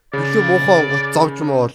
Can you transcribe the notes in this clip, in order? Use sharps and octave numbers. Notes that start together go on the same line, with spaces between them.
C#3 D5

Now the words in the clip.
илүү муухай онгот зовж бол